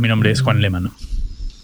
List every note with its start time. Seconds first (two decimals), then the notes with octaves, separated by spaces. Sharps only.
0.18 A#2
0.25 D3
0.32 C3